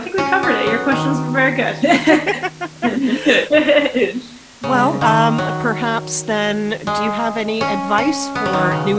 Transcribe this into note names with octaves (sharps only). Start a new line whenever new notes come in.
C#4
B3
F#3
D#3
C#3
D#3
F#3
G#3
C#4
C#4
B3
F#3
D#3
C#3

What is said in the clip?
think we covered it. Your questions were very good. well, um, perhaps then, do you have any advice for new